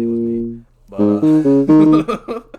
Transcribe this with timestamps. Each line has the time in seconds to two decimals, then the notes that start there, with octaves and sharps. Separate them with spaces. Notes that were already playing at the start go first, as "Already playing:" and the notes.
Already playing: A#2
0.99 G#2
1.22 D#3
1.45 C#3
1.69 D#3
1.85 D#3